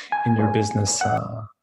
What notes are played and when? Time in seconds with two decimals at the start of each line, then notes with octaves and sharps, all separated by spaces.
0.12 G#5
1.01 F#5